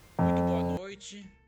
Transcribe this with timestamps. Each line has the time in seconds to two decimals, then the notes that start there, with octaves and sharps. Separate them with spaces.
0.19 F2